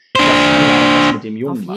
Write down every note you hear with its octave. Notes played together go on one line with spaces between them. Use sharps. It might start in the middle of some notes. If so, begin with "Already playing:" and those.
D4 C5